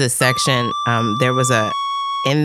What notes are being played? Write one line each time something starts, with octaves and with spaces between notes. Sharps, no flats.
E6
D6
C#6
D6
C#6